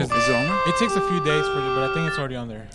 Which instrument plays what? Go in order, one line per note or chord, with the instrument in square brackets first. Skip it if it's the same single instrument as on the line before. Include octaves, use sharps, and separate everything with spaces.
[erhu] D5 [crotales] D6
[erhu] C5 [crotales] D6
[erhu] G4
[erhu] G4 [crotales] F6
[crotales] D6
A6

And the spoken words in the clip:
Is it on there? It takes a few days for it, but I think it's already on there.